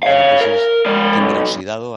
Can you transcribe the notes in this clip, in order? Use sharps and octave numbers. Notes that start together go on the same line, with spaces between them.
C#5 F5
A#4
G#3 D5
B1